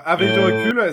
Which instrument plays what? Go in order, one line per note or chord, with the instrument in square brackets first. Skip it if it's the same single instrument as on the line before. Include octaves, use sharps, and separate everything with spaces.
[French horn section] A2 [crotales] G6 D7 G7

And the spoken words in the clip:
avec du recul,